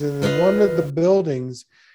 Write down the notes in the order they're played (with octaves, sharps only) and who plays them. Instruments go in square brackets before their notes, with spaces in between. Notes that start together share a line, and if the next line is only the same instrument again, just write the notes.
[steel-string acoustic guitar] F4 B4 C#5 D#5 F5